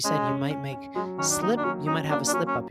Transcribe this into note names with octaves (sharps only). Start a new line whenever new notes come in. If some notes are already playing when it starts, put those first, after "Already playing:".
G#3 C#4
C#4
C#4
C#4
F#3 G#3
D#3 C#4
D4
A#3 D#4
D4
F#3 C#4
C#4 D#4
A#3 D4
D4
F#3 C#4
C#4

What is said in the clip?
said, you might make slip, you might have a slip up,